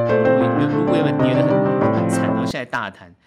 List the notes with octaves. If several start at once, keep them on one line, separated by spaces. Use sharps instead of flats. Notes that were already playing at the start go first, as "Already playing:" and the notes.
Already playing: A#2 D5
A3 C5
C4 C5
A#2
D3
A3
C4 D5
D3
C3 D#5
D#3 D5
G3 D5
C4
A2 D5
F3
C4 C5
A2